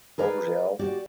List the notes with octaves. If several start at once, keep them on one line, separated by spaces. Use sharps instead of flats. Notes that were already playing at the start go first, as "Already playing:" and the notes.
G#4 A#4 B4 D5
F#4 G4 D5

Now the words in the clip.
bohužiaľ